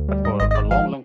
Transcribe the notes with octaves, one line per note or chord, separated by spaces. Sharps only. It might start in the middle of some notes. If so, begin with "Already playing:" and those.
Already playing: D2
G3
G#2 D#5
G#1 D#5
D#5
G#3 D5
F3 F5